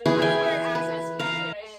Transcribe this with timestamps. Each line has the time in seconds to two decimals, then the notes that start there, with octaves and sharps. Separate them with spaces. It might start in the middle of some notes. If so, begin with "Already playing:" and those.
0.06 E3 G#4 B4
0.22 G5 G#5
0.75 B4
1.19 F5 A#5